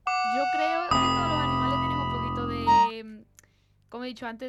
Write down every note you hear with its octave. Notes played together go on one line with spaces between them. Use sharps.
F#5 D6
F1 C3 B5 D#6
G3 A#5